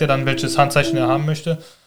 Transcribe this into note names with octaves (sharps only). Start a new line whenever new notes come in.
E4
E4